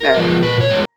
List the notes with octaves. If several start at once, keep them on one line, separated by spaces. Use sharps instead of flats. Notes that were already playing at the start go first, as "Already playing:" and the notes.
Already playing: A#4
F3 G#3 B3
A#2 B4
C#5
G#3 B3